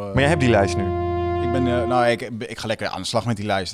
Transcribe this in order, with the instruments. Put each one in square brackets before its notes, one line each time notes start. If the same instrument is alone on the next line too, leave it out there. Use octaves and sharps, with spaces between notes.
[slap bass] F2 A2 G#3 [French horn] F4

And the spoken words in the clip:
eh, Maar jij hebt die lijst nu. Ik ben, eh, nou, ik, ik ga lekker aan de slag met die lijst.